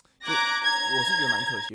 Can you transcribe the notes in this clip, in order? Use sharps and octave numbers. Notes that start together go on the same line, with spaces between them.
A#5 D6 F#6 G#6 A#6
A#5 G#6